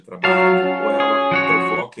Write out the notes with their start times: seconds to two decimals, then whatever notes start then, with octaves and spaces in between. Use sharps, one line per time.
0.24 F#3 F4 F5 A5
0.64 C#4
1.00 G#4
1.31 F3 F#4 C#5